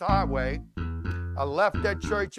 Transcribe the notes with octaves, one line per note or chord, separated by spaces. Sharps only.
A1
E2
F2
E2
D2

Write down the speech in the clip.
Highway. I left that church